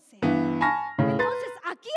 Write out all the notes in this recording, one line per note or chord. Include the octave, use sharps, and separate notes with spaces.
G2 E3 B3
G#5 A5 B5 C#6 F6 A#6
A2 C#3
B4 A#5 C6 A6